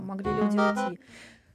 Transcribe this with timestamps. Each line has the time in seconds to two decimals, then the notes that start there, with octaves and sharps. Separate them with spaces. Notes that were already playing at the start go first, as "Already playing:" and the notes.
0.25 D#1 D2 F#4
0.41 G#3
0.57 G4 A#4 D#5
0.76 C4 B4